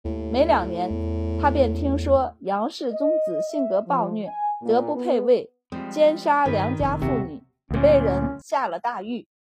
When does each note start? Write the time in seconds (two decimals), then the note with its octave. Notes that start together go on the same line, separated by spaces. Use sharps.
0.05 D#2 A2
0.90 E2
2.92 D#5
3.49 E5
3.86 F3
4.26 G#5
4.62 A#2
4.95 B3
5.72 F3 G3 G#3 C4
6.45 G2 D#3 G4 B4
6.80 F1 D2 C4
7.02 D#1 C3 F#3 B3 F#4 E5
7.71 D2 A#2 C#4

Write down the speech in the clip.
没两年，他便听说杨氏宗子性格暴虐，德不配位，奸杀良家妇女，已被人下了大狱。